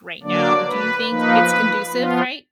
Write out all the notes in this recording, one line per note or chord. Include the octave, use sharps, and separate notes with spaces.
D3 F#3 A#3 D4 D5
B4
F3 A#3 D#4 B4
F3 B3 F4